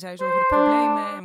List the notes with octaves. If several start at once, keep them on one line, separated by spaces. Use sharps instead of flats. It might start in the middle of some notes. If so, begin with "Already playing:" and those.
C5
D4